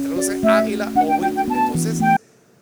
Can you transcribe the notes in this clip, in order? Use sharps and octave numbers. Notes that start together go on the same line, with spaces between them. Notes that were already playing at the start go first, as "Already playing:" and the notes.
Already playing: C#4
F#4 D5
A3 E5
A3
D4 F#5
G5
F#4 G5
G5
B3 A5
E3
A3 G5